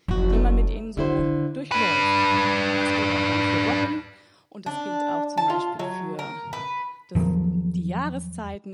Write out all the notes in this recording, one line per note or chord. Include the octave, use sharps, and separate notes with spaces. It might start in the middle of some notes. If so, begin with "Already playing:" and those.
F#1 F2 F#4
A3 D#4
D3 D#3 E4 C5
D#3
D4 B4
D4
A5
F4
F#3
A#4
B4
E2 D#3 F3 F#3